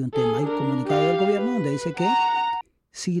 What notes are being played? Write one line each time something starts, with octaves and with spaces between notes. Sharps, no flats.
G#4 A4
D4 A#4
G4 F5
B4
F#5 A#5